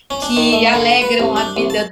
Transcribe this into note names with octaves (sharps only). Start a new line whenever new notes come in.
C#4
D4
D#3
A3
D3
B4
C2
D4
C2
A5